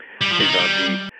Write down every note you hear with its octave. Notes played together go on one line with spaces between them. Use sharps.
G3
F3
D#3
D#4
G3